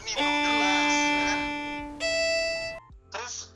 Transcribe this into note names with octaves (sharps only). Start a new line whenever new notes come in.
D4
E5